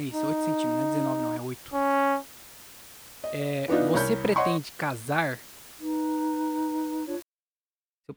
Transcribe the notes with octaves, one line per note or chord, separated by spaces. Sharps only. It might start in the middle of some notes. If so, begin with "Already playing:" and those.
D#4
C#4
D#5
E3 B3 D4 D#4 F4
C2 A#4 C#5 B5 G6
C#5 D#5 F#5 C6 C#6
D#4 B4
D4 F4 C#5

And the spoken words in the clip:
é isso, 8 centímetros, não é 19 não, é 8. É, você pretende casar? Eu